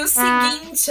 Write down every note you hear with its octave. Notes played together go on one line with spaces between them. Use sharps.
B3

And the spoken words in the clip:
o seguinte